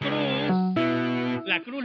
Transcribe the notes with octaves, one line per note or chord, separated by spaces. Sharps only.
C#2
F#3
B2 E4